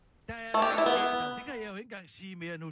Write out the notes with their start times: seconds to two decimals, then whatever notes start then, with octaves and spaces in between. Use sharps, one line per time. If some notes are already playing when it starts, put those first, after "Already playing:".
0.54 A3
0.62 G4
0.70 D4
0.78 E4
0.86 B3